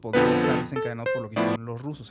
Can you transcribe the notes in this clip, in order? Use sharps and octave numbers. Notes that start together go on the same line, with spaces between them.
F2 D3 F3 B3 B4
A4
A4
C5
A2 F3 B3 E4 D5